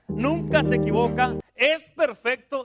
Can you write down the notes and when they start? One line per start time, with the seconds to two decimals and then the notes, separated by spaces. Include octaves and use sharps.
0.09 D#2 G#3
0.36 G#3
0.50 D#2
0.64 G3
0.90 G3 A#3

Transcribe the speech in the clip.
nunca se equivoca, es perfecto.